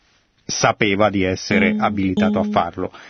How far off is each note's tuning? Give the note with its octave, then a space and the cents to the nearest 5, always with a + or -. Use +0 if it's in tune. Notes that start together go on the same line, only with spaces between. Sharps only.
G#3 +40
G#3 +10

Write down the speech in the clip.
sapeva di essere abilitato a farlo.